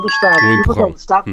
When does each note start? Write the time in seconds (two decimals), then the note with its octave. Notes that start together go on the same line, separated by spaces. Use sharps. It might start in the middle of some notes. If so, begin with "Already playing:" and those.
Already playing: C#6
0.08 A5 G#6
0.22 A6
0.33 C#6
0.38 B6